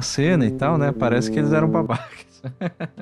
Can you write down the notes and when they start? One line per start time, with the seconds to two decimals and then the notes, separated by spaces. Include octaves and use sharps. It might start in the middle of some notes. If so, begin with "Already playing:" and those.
0.25 C3
0.60 B2
0.95 A2